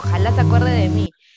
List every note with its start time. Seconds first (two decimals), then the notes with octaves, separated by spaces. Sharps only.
0.03 G2
0.15 F2
0.27 G2
0.38 D#3
0.50 F#2